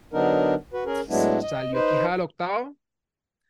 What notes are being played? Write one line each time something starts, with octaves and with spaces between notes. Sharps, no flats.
D3 F#3 B3 D4 D#4 A#4
F#4 B4
C#4 G#4 A#4
A2 F#3 G#3 B3 D4 E4
D#5
D#4 B4 C5